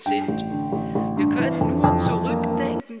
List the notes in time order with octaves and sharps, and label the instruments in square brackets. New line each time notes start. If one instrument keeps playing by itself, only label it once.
[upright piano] G2 G5
A1
D3
A1
A1
G2
E3
F2
F2
F2
A#3
A#3